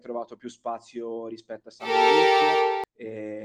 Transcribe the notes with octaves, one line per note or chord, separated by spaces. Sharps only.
G4 A4 A#4